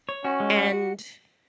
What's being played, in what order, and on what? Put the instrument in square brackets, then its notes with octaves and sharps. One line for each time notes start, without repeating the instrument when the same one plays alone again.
[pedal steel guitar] C#5
[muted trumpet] C#4 [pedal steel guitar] F#4
[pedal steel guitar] G#3
F#4
F#4